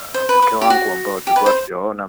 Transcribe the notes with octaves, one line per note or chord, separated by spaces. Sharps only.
C5
B4
B4
G4
F#4
G4
B4
C5